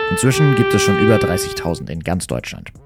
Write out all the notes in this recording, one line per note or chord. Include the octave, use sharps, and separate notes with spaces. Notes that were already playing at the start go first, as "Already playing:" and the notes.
Already playing: A4
G4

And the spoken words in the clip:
Inzwischen gibt es schon über 30.000 in ganz Deutschland.